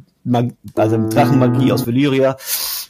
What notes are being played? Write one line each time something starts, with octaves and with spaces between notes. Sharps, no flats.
A2
B2
C#3